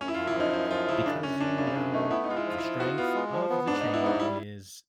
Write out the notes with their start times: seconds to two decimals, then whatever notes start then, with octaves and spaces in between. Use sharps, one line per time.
0.01 F#2 C#4
0.08 E4
0.14 F4
0.18 F#2
0.27 E4
0.36 F3 D#4
0.53 F#2 D#4
0.71 F3 F4
0.88 C#3 E4
1.06 F#2 D4
1.23 F#2 C#4
1.40 F#2 D4
1.58 C#3 D4
1.67 C#4
1.76 F#2 D4
1.93 A3 D#4
2.10 B3 E4
2.24 D#4
2.28 G#3 F4
2.37 E4
2.46 F3 F4
2.58 E4
2.62 F3 F4
2.80 B3 F#4
2.97 B3 F4
3.15 G#3
3.33 F3
3.50 B3
3.67 G#2 D4
3.81 D#4
3.84 B3
3.93 E4
4.02 G#2 D#4
4.20 G3 E4